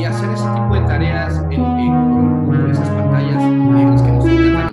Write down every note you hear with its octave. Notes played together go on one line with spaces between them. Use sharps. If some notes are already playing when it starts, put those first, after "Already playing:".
Already playing: A#2
G#3
A#2
E2
D#3
E2
B3
D#3
G2
C#3
G#3
C#3
C#4
B2
C#2
E4
E3